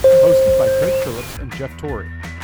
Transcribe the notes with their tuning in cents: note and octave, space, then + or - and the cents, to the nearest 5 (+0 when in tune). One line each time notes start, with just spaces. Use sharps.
C5 +20